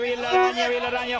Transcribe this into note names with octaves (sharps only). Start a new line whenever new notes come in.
F#4